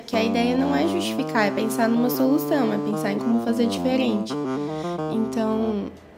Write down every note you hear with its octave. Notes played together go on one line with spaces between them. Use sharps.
G2
F2
F2
G2
A2
D#3
D3
C3
D#3
D3
C3
D3
D#3
D3
C3
A#2
A2
G2
F2
A2
A2
C3
D3
C3
D3
D#3
F3
D#3
C3
A#2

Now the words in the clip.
Porque a ideia não é justificar, é pensar numa solução, é pensar em como fazer diferente. Então,